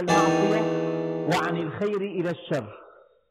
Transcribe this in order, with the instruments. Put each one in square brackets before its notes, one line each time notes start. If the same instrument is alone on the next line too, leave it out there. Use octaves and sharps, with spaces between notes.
[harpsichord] E2 D#3 D5 G#5 C6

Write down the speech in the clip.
المعصية وعن الخير إلى الشر.